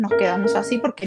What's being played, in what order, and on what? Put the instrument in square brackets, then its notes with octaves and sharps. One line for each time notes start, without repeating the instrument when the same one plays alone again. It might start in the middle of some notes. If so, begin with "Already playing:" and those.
[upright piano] A#4
A#4